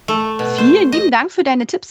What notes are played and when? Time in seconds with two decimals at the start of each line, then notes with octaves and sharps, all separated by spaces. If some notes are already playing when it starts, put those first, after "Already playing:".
0.08 A3
0.39 B2
0.58 C5
0.92 D#5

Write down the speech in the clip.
Vielen lieben Dank für deine Tipps.